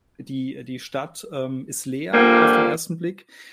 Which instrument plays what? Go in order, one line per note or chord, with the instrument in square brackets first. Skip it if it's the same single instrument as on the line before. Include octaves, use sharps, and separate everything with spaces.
[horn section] A#2 D3 F3 G3 A#3